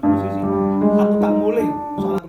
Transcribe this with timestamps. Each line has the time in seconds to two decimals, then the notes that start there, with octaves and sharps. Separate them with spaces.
0.03 G2
0.43 G3
0.81 G#3
1.20 D#4
1.59 D4
1.98 G3